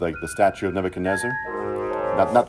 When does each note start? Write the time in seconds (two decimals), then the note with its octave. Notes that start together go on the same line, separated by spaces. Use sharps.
0.13 F6 F#6 D#7
0.44 G6
1.05 A5 G#6 A#6
1.45 G#2 F#4 A#4 D#5
1.89 C5 C#5 A5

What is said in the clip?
like the statue of Nebuchadnezzar? Not not